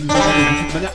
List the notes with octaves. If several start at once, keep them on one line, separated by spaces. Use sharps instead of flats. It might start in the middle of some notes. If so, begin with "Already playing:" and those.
D4
C4
G3
D3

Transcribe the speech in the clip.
nous entendent, et de toute manière,